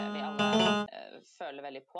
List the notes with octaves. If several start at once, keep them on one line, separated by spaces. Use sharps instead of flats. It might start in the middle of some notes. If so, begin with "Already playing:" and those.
Already playing: G#3
G#3
A3
F#3
G#3